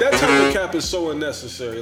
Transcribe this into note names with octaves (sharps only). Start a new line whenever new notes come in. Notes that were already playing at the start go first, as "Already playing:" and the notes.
B2
C3
D3
C#3